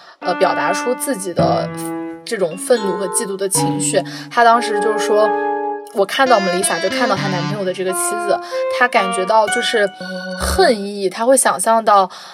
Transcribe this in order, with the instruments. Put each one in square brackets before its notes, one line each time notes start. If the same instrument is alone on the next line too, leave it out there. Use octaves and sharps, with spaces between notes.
[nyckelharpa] D4
[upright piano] E3
[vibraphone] C#4
F#4 G#4 A#4 A5 C6 E6
[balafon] D3 C#4 D4 G#5
[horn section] D4 G#4 A4 G#5
[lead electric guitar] F4
E4
C4
D3
[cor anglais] F4
C5
A#3
[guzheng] F#5
[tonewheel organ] F#3 F#6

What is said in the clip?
呃表达出自己的。这种愤怒和嫉妒的情绪，她当时就是说：“我看到 Melissa，就看到她男朋友的这个妻子，她感觉到就是 恨意，她会想象到